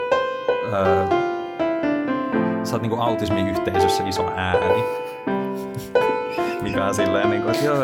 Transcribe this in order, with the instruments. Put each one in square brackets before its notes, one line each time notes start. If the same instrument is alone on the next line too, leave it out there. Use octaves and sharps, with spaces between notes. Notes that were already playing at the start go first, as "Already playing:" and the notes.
Already playing: [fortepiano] B4
C5
B4
G4
F4
E4
D4
C4
A2 F3 C4
E4
E4
F4
G4
A4
A4
B4
A4
B4
C3 G3
B4
A4
F4
C4
E4
F4
E4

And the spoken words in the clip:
öö, sä oot niinku autismiyhteisössä iso ääni. Mikä on silleen, niin kuin, että joo,